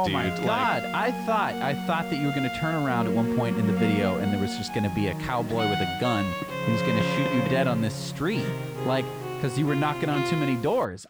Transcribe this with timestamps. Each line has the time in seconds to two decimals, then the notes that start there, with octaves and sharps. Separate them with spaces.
0.13 F3 G#3 F5
0.58 F#3 A#3 F5
1.03 G#5
1.49 F#5
1.94 F5
2.86 F#3 A#3
3.76 F5
4.22 F#5
4.67 D#3 F#3 G#5
5.58 F#5
6.03 C#5
6.49 C#3 F3 C5
8.31 C3 D#3 A#4
8.76 C3 D#3 G#4
9.21 C3 F#4
9.67 F4
10.12 F4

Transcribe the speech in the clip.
oh dude. my god! Like, I thought I thought that you were going to turn around at one point in the video, and there was just going to be a cowboy with a gun, and he's going to shoot you dead on this street, like because you were knocking on too many doors.